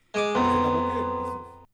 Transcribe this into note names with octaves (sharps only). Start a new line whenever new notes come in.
G#3 D6
F2 B3 B4 A#5 C6